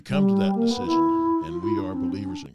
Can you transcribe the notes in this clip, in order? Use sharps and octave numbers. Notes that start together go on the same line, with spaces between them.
G3
A#3
B3
E4
F4
E4
D4
C4
D4
C#4
D4